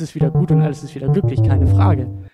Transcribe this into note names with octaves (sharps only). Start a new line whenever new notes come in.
D#3
D3
D#3
D3
A#2
A2
G2
F2
G2